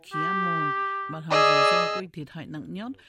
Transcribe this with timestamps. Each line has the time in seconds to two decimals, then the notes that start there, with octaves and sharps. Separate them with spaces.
0.13 G4
1.31 G#4 D5 D#5 E6